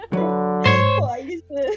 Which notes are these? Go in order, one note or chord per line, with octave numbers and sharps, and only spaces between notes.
D3 F#3 B4
G#2 C5 C#5